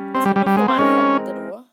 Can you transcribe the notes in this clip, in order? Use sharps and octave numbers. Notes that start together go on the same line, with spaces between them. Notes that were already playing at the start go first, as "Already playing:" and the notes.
Already playing: G3 C#4
C4
G3
G3
G3
G#3
C4
G#3 C4 C#4 D#4 A#4